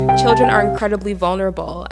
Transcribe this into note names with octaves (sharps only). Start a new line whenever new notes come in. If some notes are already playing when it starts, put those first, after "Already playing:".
Already playing: C3 G3
G5
A5
G5
F5